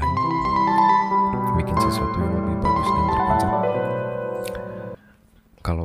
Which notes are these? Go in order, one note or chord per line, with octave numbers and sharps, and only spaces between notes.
C3 B5
C6
E3
B5
G3 C6
B5
G3 A5
A5
G3 B5
G3
B2
G3
A2 C6
A2
G3
A2
A2 B5
C6
G3 C6
B5
G3 A5
F#5
A2 E5
F#3 D5
B4
B2 C5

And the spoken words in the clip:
lain. Bikin sesuatu yang lebih bagus dan terkonsep. Kalau